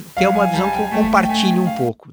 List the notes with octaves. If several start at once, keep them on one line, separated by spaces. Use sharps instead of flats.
F#3 F5
G#5
G3 A5
G#5
G5
G#5
A3 G5
G5
A3 G#5
G5
F5